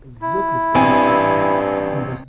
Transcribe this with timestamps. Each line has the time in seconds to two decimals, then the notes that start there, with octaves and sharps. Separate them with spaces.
0.22 E4
0.75 A1 G2 C4 G#5